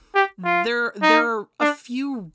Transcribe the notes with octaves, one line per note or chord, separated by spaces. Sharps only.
G4
F4
D#4
D4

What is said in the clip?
there there are a few